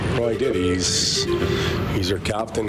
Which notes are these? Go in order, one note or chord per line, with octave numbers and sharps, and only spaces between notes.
A4
G4
A4
A4
G4
F4
G4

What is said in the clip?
Well, he did. He's he's our captain.